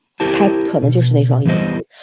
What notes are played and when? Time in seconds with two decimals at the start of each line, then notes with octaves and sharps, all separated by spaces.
0.20 E4 G4 A#4 C5 A5
0.82 B2
1.45 E3 G3 B3 C5 D#5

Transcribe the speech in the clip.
他可能就是那双眼睛，